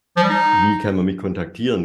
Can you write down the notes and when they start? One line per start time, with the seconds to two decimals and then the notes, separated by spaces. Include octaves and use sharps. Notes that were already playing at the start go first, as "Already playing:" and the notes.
0.17 F3
0.23 G3
0.29 D#4